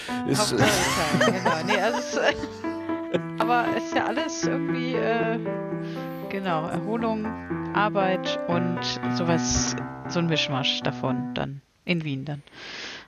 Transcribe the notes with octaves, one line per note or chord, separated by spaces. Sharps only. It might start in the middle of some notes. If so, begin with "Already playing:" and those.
B3
C2
C2
C2
B2
B3
B3
D4
A3
G2
E4
E4
E3
E4
E4
E4
E4
E3
E3
A3
E3
G3
E3
C4
G3
C4
E3
F2
F2
E3
E3
C4
D4
B2
B3
B2
B2
C2
C2
C2
D4
B3
B2
B3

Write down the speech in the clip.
Ist, Hauptsache Italien, genau. Nee, also es, aber es ist ja alles irgendwie, äh, genau, Erholung, Arbeit und sowas, so ein Mischmasch davon dann, in Wien dann.